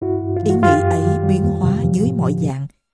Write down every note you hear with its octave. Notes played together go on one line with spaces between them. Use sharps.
G2 E4 F#4
G2
F4
E3
F#4
F#2 F4 G4
F#2
D#3
G3
E2
C3
F3
A2
F3